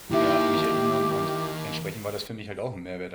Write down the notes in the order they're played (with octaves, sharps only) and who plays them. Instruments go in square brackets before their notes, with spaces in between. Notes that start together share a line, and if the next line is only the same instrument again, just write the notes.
[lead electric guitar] D#2 D#3 [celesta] E4 E5 [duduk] G4